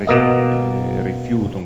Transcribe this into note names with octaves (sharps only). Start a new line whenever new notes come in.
B2 A#3 D#5